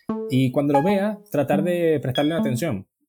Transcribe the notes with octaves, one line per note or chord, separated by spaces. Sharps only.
A3
G#5
G#3
G3
G#6
A3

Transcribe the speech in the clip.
y cuando lo vea, tratar de prestarle atención,